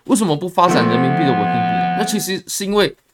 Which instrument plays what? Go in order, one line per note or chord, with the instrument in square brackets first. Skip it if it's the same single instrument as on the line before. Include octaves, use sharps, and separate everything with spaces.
[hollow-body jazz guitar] F3 A3 C4 [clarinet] B3